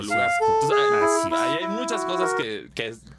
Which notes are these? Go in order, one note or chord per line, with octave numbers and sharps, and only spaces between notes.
F5
A4
G#4
E4
E4
E4
F#4
A#4